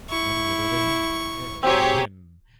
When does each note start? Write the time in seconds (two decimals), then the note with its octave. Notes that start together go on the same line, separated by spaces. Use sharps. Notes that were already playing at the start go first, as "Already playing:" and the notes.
0.10 E4 C#6
1.63 F#3 C4 G4 G#4 C#5